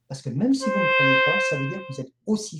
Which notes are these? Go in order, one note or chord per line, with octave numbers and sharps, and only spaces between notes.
C5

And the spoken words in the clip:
Parce que même si vous ne croyez pas, ça veut dire que vous êtes aussi